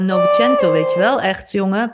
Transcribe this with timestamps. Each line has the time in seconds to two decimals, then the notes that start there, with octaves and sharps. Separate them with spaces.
0.14 D5
0.60 C5